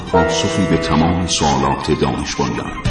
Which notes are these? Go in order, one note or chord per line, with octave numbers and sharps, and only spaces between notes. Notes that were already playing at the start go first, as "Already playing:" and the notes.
E3 A#4 E5